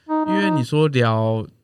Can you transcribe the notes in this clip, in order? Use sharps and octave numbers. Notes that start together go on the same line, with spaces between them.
D#4
D#4
D#4